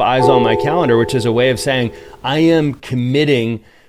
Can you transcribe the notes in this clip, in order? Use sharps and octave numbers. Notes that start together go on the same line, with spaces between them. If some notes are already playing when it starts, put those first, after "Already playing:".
F4 G4 G#4 B4 F#5 A5